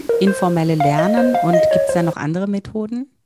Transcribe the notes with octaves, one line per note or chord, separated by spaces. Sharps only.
A#4
C5
F5
D#5
C5
F5
D#5
C#5
C5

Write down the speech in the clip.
informelle Lernen? Und gibt es da noch andere Methoden?